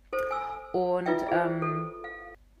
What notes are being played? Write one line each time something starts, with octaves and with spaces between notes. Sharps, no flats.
A4 C5
G#5 E6
E4 F4 B4 D5 E5 G5
G#4 C5
A4
F5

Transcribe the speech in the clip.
Und ähm,